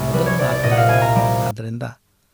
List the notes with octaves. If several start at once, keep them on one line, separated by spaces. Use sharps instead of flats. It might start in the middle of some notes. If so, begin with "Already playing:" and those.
Already playing: C2
G3 B4
C#5
C2 D5
D5
A#2 D#5
F#5
F5
C2 G#5
A#5
G3